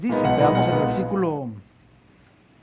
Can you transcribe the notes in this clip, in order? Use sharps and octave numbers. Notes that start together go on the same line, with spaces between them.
A#2 G#3 B3 D#4
B1 F#5
A#2 G#3 B3 D#4
B1 F#5
A#2 G#3 B3 D#4